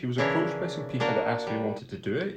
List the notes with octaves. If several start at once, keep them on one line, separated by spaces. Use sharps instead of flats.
C#3 E3 D4 E4 A#4 C#5
A#3 D4 F#4 A#4
G3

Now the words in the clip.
He was approached by some people that asked if he wanted to do it.